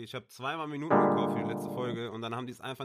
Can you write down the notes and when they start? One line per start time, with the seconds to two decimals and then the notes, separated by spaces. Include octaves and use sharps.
0.91 A#2 D3 G3 G#3